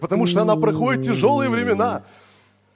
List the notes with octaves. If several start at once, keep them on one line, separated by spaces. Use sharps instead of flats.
F3
D#3
C3
A#2
G2